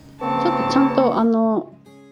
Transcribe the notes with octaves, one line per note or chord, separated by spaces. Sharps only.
C#3 A#3 C4 B4 A5 C#6